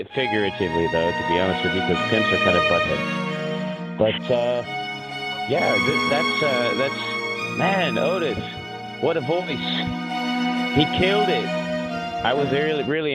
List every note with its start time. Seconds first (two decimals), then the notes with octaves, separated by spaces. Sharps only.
0.12 B2 G#3 D#4 G#5
0.57 A#5
1.03 A#2 F3 B3 D#4
1.48 F#5
1.93 A#2 G#3 D#4 D#5
2.84 D#3 F#3 A#3 D#4 C#5
3.29 D#5
3.75 F3 A#3 D#4
4.20 D#5
4.65 C#3 G#3 D#4 F#5
5.10 F#5
5.55 A#2 G#3 B3 D#4 C#6
6.45 A#2 G#3 D#4 C#6
7.36 A#2 F3 A#3 D#4 D#6
8.27 A#2 G#3 D#4 F#5
9.17 F3 B3 D#4 F#5
10.07 F3 B3 D#4 F#5
10.53 F#5
10.98 F3 B3 D#4 F#5
11.43 D#5
11.88 F3 A#3 D#4 F5
12.34 F5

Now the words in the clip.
it figuratively, though, to be honest with you, because pimps are kind of buttheads. But uh, yeah, th- that's uh, that's man, Otis, what a voice! He killed it. I was really really